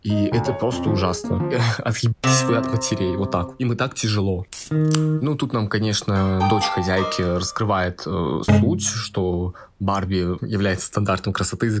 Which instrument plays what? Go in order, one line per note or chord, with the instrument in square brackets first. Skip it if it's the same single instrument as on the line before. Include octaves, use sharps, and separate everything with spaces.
[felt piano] D#4
D2
C#5
F2
F3
G#4
A#3
F3
[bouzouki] C3
[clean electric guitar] D#3
[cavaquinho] C5 C6 C#6
A4 G5 A#5 D#6
G4 F5 A5 C#6
A#4 C5 D5 D#5
[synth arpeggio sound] G2 C3 G#3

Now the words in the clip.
И это просто ужасно. Отъебитесь вы от матерей, вот так. Им и так тяжело. Ну, тут нам, конечно, дочь хозяйки раскрывает э, суть, что Барби является стандартом красоты, из-за